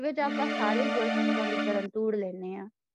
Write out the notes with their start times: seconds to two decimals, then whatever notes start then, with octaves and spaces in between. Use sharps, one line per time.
0.16 A3 D4 D5 D#5 F5 F#5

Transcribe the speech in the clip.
ਵਿੱਚ ਆਪਾਂ ਸਾਰੇ ਗੁਰਸਿੱਖਾਂ ਦੀ ਚਰਨ ਧੂੜ ਲੈਨੇ ਆ।